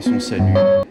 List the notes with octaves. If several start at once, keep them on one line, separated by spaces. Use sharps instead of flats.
B3
G2
C#5